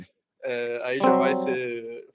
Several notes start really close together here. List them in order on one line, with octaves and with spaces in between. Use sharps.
G3 C4 F#3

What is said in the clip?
É, aí já vai ser